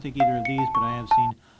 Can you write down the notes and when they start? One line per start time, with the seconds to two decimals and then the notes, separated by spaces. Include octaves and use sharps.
0.20 F5
0.45 C#7
0.58 A5
0.75 C#6
1.11 A5